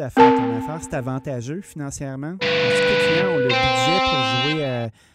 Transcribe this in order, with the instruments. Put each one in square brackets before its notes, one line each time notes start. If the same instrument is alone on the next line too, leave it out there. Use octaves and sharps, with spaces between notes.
[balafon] C4 A#4 A5
[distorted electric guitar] D2 G2 [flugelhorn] B4
[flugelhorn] C4 [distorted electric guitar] C5 G5